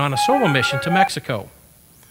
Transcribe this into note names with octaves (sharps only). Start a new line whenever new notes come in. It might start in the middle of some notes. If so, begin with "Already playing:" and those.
G#5
G4
F6
F6
C#5
G5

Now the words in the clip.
on a solo mission to Mexico.